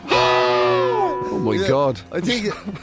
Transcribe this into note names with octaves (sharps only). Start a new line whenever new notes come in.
F#4 B4